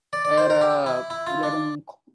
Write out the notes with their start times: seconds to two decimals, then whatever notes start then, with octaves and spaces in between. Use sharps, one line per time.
0.13 D5
0.25 D5
0.38 C5
0.50 A#4
0.61 G4
0.86 E4
1.10 E4
1.27 F4
1.43 D4